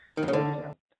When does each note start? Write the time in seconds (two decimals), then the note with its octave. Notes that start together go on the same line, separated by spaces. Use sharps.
0.17 D#3
0.23 F2
0.28 C#3
0.33 D3